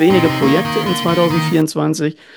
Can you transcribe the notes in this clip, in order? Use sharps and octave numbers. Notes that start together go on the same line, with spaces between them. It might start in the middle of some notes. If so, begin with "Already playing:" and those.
Already playing: G4
A#2 C4 D#4
C3
D#3 A#3
D#3
D3
D3
D#3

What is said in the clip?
wenige Projekte in 2024.